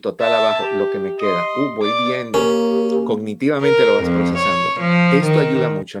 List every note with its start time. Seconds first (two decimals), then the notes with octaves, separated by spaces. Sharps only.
0.19 E5 A5
0.61 G4
1.19 D#5 C6
1.81 D5 D6
2.34 A#3 C#4 G4 A#4
3.63 A#4
4.04 F2
4.38 C#5
4.81 F3
5.24 D#3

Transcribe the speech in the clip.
total abajo, lo que me queda. Uh, voy viendo. Cognitivamente lo vas procesando. Esto ayuda mucho.